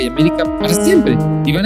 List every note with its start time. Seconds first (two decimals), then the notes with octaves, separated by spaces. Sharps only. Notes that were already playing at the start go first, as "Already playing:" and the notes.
Already playing: E4 E5
0.16 D#4
0.60 G#3
1.05 D#3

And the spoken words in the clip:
y América para siempre y van